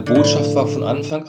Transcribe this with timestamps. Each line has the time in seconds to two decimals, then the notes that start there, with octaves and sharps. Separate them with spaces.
0.06 D3
0.15 A2
0.24 F3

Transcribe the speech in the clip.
Botschaft war von Anfang